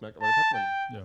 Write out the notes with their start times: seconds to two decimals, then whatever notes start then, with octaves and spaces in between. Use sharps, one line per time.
0.22 A5
0.54 G5